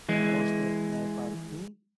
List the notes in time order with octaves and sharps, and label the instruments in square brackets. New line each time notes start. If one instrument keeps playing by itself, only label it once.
[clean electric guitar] E3 G#3